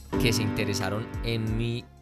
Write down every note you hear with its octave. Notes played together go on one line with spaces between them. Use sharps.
G2 B2 D3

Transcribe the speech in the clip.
que se interesaron en mi